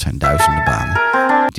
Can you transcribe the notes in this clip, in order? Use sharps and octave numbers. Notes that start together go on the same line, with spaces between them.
E5
A4
G#5
A#4
C4
D4